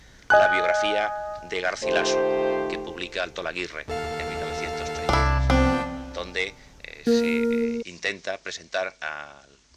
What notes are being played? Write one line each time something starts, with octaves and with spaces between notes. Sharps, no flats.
D#5 G#5 F#6
D#3 A3 F4 G4 C5
D#2 A4 F5
C2 D4 E4
F3 B3 C4 D4 G5
A#3 A#4